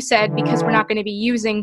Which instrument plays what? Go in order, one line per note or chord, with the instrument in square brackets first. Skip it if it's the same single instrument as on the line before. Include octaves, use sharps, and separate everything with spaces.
[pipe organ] D3 E3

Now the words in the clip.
said, because we're not going to be using